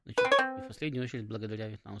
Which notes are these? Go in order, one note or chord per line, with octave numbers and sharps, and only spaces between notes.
B4
C4
C#5
C4